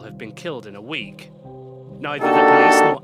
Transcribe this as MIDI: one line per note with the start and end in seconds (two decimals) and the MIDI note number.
2.22 2.90 58
2.22 2.90 62
2.22 2.90 63
2.22 2.90 66
2.22 2.90 67
2.22 2.90 69